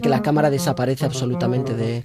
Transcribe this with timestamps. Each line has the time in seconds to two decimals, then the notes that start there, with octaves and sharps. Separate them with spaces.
0.02 A#3
0.14 G#3
0.35 G#3
0.56 F3
1.00 D#3
1.14 C3
1.32 F3
1.43 F#3
1.55 C#3
1.63 C3
1.79 C3